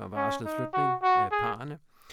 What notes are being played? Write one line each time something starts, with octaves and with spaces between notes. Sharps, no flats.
C#4
D#4
F#4
F#4
G#4